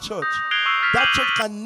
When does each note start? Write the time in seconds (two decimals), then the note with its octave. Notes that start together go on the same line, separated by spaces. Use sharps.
0.22 D#6 G6 A#6
0.51 F#6 G#6 C7 D7 F7 G7
0.66 C#6 E6 C7
0.82 F6 A6 B6 F7
0.96 D6 G6 C7 D#7 F7 F#7
1.21 E6 A6 B6